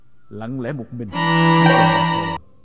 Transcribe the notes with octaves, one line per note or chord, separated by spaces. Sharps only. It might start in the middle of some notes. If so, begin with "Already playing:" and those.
E3 D4 A#5 B5
C#5 G5